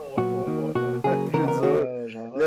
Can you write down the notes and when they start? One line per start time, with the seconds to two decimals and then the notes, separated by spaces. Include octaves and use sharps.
0.17 A#2 F#3 B3 F#4
0.46 D#3 A#3
0.75 B2 A#3 F#4
1.04 C#3 F#3 A#3 G#4
1.33 C#3 E3 B3 A#4
1.48 A#4
1.63 D#3 A#3 F#4